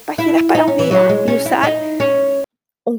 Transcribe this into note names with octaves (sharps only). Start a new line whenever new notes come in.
E4
D#4
C#4
E3
F#3
G#3
C#4
E4
D#4
C#4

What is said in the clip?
páginas para un día y usar un